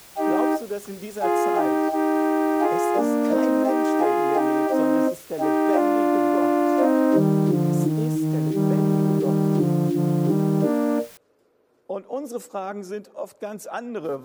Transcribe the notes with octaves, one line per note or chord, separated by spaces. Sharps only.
D#4 G4
F4 G#4
D#4 G4
D#4 G4
F4 G#4
A#3 D4
C4 D#4
D#4 G4
F4 G#4
D#4 G4
C4 D#4
D#4 G4
D4 F4
C4 D#4
D#3 G3
D3 F3
D#3
D#3
D#3 G3
D#3 G3
D3 F3
D3 F3
D#3 G3
A#3 D4